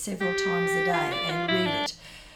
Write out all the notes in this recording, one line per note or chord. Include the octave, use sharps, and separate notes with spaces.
G4
F4
D5
F4
E4
D4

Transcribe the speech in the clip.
several times a day and read it.